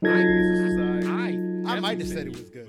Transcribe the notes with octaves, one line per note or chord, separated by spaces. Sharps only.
F#3 D#4 F4 A4 G#6 A#6